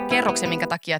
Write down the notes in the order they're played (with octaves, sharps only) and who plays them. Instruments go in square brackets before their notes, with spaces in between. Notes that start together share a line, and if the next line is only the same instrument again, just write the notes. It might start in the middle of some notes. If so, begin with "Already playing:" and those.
Already playing: [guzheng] G#3 B3 G4
E4
B3
B3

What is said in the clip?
kerroksia, minkä takia